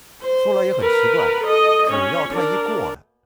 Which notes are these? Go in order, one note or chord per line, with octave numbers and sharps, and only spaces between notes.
C5
A#4 B4
A4 D#5
C#4 C#5
D4 A#4